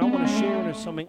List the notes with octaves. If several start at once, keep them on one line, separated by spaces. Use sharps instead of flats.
B3
C#4
G#3
A3